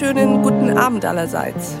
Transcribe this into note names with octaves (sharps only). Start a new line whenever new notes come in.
C#3 G#3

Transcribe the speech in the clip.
wunderschönen guten Abend allerseits.